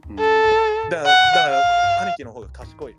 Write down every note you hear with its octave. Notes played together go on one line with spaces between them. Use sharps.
A4
F#5
F5